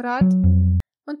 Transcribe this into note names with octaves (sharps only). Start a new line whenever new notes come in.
F#3
F2